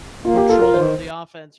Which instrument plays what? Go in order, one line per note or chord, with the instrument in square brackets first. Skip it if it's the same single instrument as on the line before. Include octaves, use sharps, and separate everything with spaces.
[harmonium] A#3 [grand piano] F4
[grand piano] G4
[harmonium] F4 [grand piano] A4
[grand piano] A#4
[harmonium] D#3 [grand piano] C5